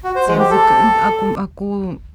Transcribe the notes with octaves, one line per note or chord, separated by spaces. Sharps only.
F#4
C5
G#3
G4
A4